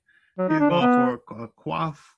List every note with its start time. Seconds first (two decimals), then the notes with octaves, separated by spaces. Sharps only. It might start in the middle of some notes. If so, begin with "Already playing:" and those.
0.38 F#3
0.49 D#4
0.60 D4
0.71 F3
0.81 B3